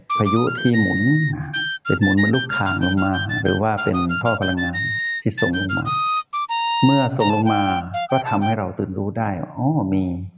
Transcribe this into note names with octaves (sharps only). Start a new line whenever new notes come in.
D6
D6
D#6
F6
G6
A#6
G6
F6
A6
A#6
G6
F6
F6
G6
F6
G6
A6
G6
F6
D#6
F6
F6
G6
A6
A#6
A6
G6
F6
D#6
D6
A#5
A#5
A5
G5
F5
G5
A5
G5